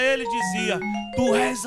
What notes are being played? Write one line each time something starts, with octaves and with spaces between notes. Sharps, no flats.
A#4
A#5
F#3
F#4
G#3
F5
C5
G#4
B5